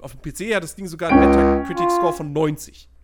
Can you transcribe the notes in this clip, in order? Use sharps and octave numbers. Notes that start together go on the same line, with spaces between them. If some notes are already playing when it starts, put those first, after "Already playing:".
C#2 C#4 G5 D7
F4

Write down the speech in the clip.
Auf dem PC hat das Ding sogar einen Metacritic-Score von 90.